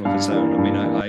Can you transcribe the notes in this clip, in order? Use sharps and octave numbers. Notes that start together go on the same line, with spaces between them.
G2 F5
E3 A#3
G2
E3 A#3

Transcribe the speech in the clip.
of its own. I mean, I,